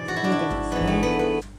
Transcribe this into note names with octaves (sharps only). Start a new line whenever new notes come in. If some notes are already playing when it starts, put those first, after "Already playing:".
Already playing: G#2 E3 D5
F#4
E4
D4
E4
G#2 E3 B3
A3
B3
B3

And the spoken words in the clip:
見てますね。